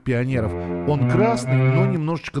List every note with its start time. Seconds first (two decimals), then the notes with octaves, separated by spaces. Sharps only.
0.32 F2
0.96 B2
1.47 C3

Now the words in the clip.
пионеров он красный, но немножечко